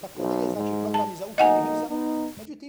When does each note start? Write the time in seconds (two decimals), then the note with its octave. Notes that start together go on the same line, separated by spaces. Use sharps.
0.17 B1
0.55 G#2
0.94 A5
1.38 B1 A#3 D#4 D#5 F#5 G#5
1.89 B3 D#4